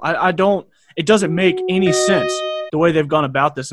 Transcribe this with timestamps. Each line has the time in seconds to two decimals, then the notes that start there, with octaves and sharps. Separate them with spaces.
1.20 F#4
1.87 D#5